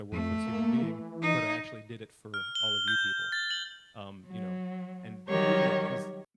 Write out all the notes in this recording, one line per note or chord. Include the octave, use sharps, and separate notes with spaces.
F2 A3
A#3
E3
D#4
F6
G7
G6
A6
F#7
F#3
D#3 F#3 G3 G4 A#4 C#5